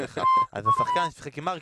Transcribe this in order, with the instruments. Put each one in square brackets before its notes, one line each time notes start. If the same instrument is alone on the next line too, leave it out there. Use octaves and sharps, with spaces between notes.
[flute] C6
C#6
C6
B5